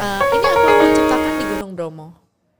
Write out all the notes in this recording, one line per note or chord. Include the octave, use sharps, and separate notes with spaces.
C#5
A#4
C#5
A#4
G#4
D#4